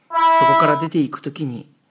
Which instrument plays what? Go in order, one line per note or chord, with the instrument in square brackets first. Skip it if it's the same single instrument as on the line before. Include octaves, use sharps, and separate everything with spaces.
[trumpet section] E4